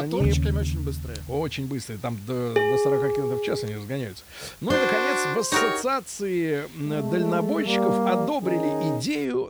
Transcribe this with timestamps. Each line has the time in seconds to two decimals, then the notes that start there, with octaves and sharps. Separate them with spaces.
0.20 D#2 C#3
2.56 G#4
4.70 D4 F#4 C5
5.52 D#4 F#4 G4 A#4 C#5
6.86 G#3 A3
7.66 G3 A#3
8.42 D#3 C#4 D#4 G#4